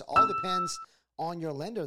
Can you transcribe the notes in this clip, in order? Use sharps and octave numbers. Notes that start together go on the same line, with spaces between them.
E6